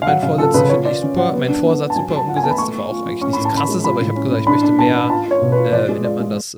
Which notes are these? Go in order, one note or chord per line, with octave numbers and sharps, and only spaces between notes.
F5
F#3 F#5
C#3 F5
F4 A4
C#3 B4
F4 C#5
F4 D5
C#4
F#3 F#5
B3
D4
B3
D4
A5
F#3 G#5
F#3
A5
F4 F#5
G#5
B3 A5
B5
A3 C#6
A3
F4
F3
C#4 C#6
A2 B5
A5
C#4 B5
G#3
F3 B5
A2
C#4
A2
D4 B5
D4
B3 A5
D4
F4 A5
F4
C#5
B2
B4
F4
F3 D5
G#3
F4 D5
G#3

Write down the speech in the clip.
meine Vorsätze, finde ich, super, meinen Vorsatz super umgesetzt. Das war auch eigentlich nichts krasses, aber ich habe gesagt, ich möchte mehr, äh, wie nennt man das,